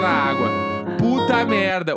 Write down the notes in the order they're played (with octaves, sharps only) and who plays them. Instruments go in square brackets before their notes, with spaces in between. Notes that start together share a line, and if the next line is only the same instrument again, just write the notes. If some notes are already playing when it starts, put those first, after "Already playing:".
Already playing: [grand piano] G#2 [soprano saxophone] C#5
[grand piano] C#4
F3
G#2
G#2
G#2
F3
F3
[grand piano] G#2 [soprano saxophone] A#4
[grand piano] C#4 [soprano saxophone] A#4
[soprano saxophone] C#5